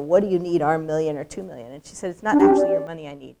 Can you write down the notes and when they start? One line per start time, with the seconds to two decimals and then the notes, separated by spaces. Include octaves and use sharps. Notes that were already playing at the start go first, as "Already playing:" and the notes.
2.32 D4
2.40 G4
2.49 C#4
2.57 D5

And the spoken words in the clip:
What do you need, our million or two million? And she said, it's not actually your money I need.